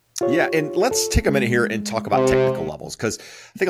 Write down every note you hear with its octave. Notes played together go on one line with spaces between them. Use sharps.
F4 G4 C#5
A4
G#3
C3